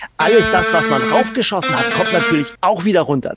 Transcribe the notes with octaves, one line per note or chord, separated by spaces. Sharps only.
A3
C4
A#3
A3
A3
A#3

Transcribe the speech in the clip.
alles das, was man raufgeschossen hat, kommt natürlich auch wieder runter.